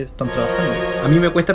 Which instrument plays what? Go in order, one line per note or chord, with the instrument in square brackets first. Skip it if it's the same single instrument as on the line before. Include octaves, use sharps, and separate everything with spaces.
[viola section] F3 F#3 A#4 C#5 D#5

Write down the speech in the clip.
están trabajando. A mí me cuesta